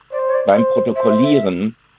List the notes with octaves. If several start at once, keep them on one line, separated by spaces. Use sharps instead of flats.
C5 D5
C#5
D5
C5
C5 E5
E5
E5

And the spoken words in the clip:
beim Protokollieren